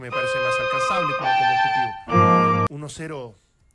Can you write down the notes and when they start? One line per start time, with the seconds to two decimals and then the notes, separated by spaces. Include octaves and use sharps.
0.11 C5 D#6
1.22 G5 A5
2.08 G#2 F3 A#3 D6